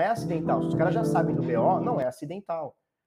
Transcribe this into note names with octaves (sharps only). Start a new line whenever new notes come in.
D2 E3
D3 G3 B3 E4
D2
D3 A3 D4 A4
B2
G3 B3
D3